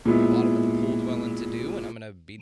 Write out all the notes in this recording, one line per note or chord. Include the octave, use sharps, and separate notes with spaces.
A#2 G#3 B3 E4